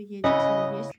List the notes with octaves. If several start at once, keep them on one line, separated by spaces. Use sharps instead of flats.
C#3 E4 D#5 F#5